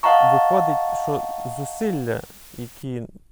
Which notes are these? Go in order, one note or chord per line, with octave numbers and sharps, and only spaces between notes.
D#5 F5 F#5 A5 A#5 C#6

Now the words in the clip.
виходить, що зусилля, які